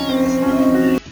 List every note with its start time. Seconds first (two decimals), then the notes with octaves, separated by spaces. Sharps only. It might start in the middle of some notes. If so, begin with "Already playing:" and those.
Already playing: C3 F3 C#4 D#4
0.09 C4
0.25 C4
0.42 C3 F3 C#4
0.58 D#4
0.74 F#4